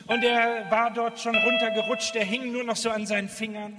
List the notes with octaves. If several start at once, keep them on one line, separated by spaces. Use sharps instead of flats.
G5
E5